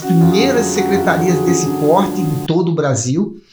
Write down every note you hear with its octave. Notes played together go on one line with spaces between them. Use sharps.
C#4 F#4
F2 F4
G#4
D3 F#4
F#3
C#4 F#4
F2 F4
D3 F#4
F#3 G#4
D3 G#4
D3
F3
G#3
D3